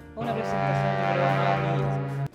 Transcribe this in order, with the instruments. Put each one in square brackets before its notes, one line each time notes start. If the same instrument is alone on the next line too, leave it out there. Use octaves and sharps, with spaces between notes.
[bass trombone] G2 [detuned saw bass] C#3